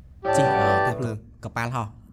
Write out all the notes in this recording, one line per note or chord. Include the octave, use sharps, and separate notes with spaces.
A2 G4 D5 A5
C#3
G3 B3
F#3 A3
E3 G3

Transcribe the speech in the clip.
ជីអឺតែភ្លើងកប៉ាល់ហោះ